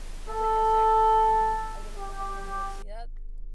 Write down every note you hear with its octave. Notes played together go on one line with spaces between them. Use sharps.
A4
G4